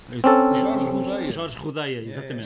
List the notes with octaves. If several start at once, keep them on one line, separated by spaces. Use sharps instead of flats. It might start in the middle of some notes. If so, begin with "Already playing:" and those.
C4 C#4 A4